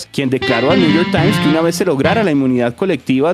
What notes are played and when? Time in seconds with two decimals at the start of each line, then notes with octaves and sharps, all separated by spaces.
0.42 G4
0.50 F4
0.70 C4
0.79 A#3
0.88 G3
1.17 D3
1.27 F3
2.05 F3